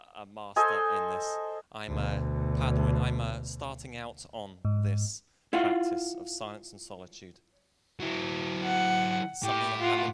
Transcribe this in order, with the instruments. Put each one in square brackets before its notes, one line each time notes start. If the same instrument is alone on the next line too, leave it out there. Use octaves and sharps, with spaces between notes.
[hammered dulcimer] A4 C5 D#5 G#5
[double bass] D2 B2
[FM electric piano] G#2
[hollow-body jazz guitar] E4 F4 F5 F#5
[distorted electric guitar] F#3 E4
[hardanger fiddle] F#5
[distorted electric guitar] A2 [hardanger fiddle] G4
[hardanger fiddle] F4 F#5